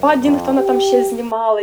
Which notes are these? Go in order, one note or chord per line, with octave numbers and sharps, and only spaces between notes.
F2
G4